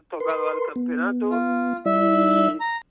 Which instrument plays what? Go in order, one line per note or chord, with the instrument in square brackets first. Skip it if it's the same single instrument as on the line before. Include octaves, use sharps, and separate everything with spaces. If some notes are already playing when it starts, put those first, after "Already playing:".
[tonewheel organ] A#4 B4 C6
B3
[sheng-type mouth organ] F4
[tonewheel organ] G3 E4 D5 [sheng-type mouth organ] E5
[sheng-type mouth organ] A#5